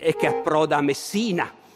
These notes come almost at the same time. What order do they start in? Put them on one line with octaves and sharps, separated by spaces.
G#4 A#4 C4